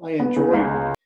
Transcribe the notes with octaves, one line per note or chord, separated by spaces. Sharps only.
B3
C#3
C#2
C#3